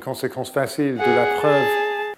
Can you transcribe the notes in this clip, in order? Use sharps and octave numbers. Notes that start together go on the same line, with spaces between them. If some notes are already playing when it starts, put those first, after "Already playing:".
G#4 F#5
G#4 A5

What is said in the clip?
conséquence facile de la preuve